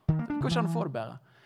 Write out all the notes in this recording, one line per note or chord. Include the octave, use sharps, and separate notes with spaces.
D#3
A#3
D4
C#3
E3